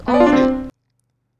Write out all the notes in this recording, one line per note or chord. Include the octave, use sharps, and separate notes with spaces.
B3
D5
F4
D4
C4